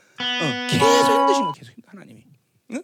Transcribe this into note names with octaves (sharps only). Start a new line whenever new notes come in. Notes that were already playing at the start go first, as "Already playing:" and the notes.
B3
C#4 B5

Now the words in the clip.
어, 계속 힘드신 거야. 계속 힘들 하나님이.